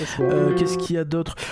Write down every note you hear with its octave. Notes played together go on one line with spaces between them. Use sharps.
F4 F#4
F3
F3
F3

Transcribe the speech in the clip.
Euh, Qu'est-ce qu'il y a d'autre?